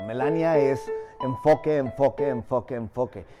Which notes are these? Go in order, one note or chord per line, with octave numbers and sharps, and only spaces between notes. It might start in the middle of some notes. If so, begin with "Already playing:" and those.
Already playing: E5
A4
A4
A4
B5
E5
E5
A4